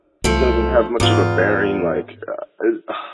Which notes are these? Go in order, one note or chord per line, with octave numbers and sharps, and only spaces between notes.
C2 E3 F3 A3
E2 G#2 B3 F4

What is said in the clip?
doesn't have much of a bearing. Like uh,